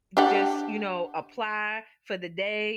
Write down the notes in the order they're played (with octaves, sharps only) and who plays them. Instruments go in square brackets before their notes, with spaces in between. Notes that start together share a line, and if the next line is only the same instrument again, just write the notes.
[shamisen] D4 G4 F#5